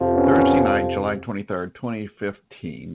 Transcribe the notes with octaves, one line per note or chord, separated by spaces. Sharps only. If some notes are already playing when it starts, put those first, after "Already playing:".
Already playing: F2 C3 F3
B3 C#4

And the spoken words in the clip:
Thursday night, July 23rd, 2015.